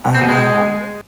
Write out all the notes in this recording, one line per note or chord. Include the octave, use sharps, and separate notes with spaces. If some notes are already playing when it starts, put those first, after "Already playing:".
C4
B2
G#3